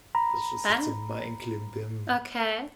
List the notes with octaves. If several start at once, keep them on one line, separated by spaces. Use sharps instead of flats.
A#5 B5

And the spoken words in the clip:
das ist jetzt so mein Klimbim. Okay.